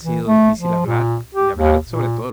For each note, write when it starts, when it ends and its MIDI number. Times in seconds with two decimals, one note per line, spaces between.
0.04 0.20 52
0.25 0.51 57
0.59 0.85 53
0.86 1.17 46
1.35 1.50 67
1.56 1.77 39
1.89 2.21 46